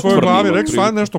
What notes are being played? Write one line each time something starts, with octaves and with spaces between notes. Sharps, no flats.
A#3
F3
A#3
D#4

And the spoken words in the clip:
svojoj glavi rekao, sad nešto